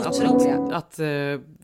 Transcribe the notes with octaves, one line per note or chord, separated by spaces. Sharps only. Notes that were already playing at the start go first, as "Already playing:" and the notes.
Already playing: B3
C#4
B3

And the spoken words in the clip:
Att, Otroliga. att, att eh,